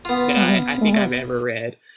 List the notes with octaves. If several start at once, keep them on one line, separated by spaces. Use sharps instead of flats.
B3 F4